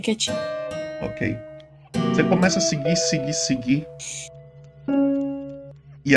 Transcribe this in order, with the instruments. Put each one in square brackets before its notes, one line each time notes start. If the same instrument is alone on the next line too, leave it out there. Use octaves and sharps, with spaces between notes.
[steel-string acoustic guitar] D4 C5 D#5
D#4
C3 F#3 A#3 E4 F#4 G4
E4 E5
[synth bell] B4 E5
C#4 C#5